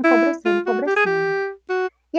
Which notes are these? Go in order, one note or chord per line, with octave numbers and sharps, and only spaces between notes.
E4
F4
F#4
G4
G#4
G4
F#4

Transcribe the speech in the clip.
empobrecendo, empobrecendo. E